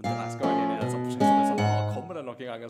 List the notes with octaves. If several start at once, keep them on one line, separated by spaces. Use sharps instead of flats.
A#2 F5
F3 A3 C#4
B2
G#3 C#4
G#2 F#5